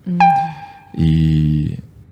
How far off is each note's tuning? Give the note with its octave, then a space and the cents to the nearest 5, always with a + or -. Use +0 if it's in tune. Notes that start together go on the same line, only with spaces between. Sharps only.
G5 +25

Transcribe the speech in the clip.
Uhum. E